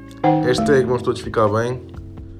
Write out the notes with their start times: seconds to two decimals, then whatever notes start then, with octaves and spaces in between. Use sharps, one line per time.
0.24 D#3 D#4 C5 F#5 G5
0.58 A3